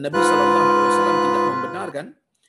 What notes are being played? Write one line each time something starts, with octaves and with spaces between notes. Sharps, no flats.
G#2 F4 B4 F#6